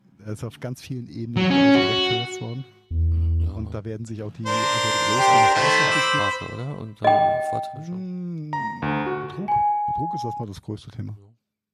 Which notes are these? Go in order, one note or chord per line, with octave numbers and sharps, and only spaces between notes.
F#3
C#4
F#4
E2
D4 A#4 C5
G4
D#3 A3 C5 B5
D6 E6
D#5 G5
A#5
D2
F#4
G#5